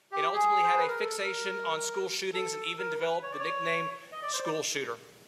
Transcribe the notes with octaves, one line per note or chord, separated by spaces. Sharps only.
G4
G#4
C5
B4
A#4
A4
A#4
A4
A#4
B4
C#5
D5
C#5
D#5
D5
C5
D5